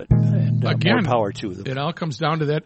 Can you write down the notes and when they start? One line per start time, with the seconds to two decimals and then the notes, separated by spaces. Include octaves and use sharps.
0.11 A#2 D#3 G#3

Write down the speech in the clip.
it. And uh, Again, more power to them. It all comes down to that